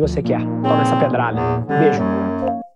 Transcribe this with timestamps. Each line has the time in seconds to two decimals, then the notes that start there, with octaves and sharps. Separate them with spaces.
0.03 D2 F3
0.24 A#2 A#3 D#4
0.64 C4 G#4 B4 C#5
1.32 E2
1.69 D3 G3 C#4
1.97 F#2 A#3 C#5